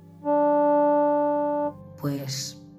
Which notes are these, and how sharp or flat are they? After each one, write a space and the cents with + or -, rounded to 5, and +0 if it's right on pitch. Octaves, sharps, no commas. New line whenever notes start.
D4 -5